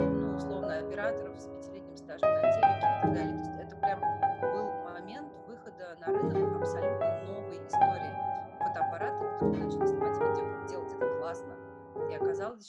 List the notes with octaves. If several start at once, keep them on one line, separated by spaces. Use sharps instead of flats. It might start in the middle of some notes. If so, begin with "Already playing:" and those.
Already playing: E2 C#3 G#3 C#4 B4
D#5
C#5
D#5
E5
G5
G#5
E2 D#3 G3 G5
G5
G#5
G5
B4
G4
G#4
G2 E3 G3 A#4
G4
G#4
B4
C#5
E5
G#5
G5
G#5
G5
G#4
G#4
E2 C#3 G#3 D#4 A#4
G#4
G4
G#4
A#4
B4
G#4
A#4
G4